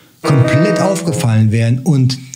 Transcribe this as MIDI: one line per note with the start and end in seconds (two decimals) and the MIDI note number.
0.24 0.44 51
0.24 1.05 52
0.44 0.87 63
1.06 1.23 44